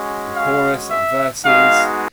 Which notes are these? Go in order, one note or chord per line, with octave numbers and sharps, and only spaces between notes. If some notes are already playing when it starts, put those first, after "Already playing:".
Already playing: G#3 C#4 F#4
F5
E5
G#3 B3 D#4 F#4 F5